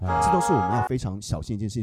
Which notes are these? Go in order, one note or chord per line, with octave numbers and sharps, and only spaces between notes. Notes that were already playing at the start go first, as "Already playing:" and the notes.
A#3 C#4 G#4
A#3 C#4 G#4
G#3 B3 F#4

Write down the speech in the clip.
嗯、这都是我们要非常小心一件事情。